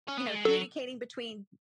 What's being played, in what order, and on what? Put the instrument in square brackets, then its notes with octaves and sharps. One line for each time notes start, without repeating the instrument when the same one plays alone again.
[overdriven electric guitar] C#4
B3
A3
G#3
[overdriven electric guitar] F#3 [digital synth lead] A4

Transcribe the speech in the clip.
you know, communicating between